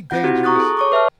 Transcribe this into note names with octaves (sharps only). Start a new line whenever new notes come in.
C4 F4 F#5 G6
C4 E4 F#4 G4 C5
A#5 C#6 D#6 F#6 A6
G#4 A4
C#5 C#6 D6
B4 E5 A5 F6